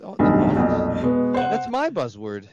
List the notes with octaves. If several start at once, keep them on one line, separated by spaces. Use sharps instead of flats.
F1 B1 G2 D#3 D4 D#5
B1 F2 A#2
B2 G#3 B3
C5 F#5